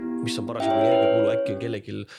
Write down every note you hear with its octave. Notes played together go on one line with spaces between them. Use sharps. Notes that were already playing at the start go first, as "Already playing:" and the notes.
Already playing: B3 E4 G4
C#4 E4 G4 E5 G5
C#5 E5
C#5
B4
C#5
C#4 G4